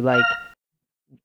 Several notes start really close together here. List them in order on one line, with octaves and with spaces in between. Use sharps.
F5 F6 A#5